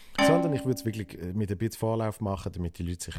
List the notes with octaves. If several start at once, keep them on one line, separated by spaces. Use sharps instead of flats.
G#3 C#4 D5 G5 C6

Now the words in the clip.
Sondern ich würde es wirklich äh, mit ein bisschen Vorlauf machen, damit die Leute sich